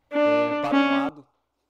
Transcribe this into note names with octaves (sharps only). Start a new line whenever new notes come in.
D4
C#4